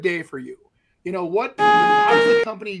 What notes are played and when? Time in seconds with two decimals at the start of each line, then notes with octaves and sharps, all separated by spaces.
1.60 G#4
2.10 A#4